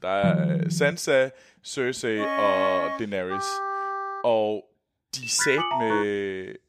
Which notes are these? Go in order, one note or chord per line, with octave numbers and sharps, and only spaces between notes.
D#3 F3 G3
C#4 D#5 C#6
G4
E7
B5 F6 F#6 G#6 A6 B6
F4 G#5 D6 D#6 C#7 F#7
E5 A5 A#5
D#4 E4 B4 A#5 C#6 F#6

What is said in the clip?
Der er øh, Sansa, Cersei og Daenerys. Og de sat med...